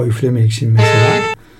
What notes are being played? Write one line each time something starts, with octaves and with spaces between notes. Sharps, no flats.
G#3 A4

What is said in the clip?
Evet. üflemek için mesela.